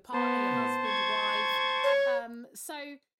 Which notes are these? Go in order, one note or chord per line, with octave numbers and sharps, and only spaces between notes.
B3 C5 A5
C#6 G#6
C#5